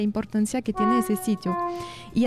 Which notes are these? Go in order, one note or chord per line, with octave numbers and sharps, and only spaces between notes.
F#4
F4